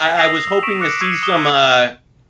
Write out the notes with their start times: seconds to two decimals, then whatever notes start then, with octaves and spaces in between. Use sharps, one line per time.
0.17 D#6 E6 A#6 C7 F7
0.63 C#6 B6 D7 E7
0.80 C#6 D6 E6 F#6 A#6 C#7
1.01 C#6 D#6 E6 G#6 C7 D#7
1.23 D6 D#6 C7 E7 G7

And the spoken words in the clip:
I, I was hoping to see some uh,